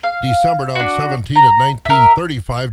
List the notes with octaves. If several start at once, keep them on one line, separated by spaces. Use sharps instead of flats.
F5
D4 F#4
A#5
A#4 E5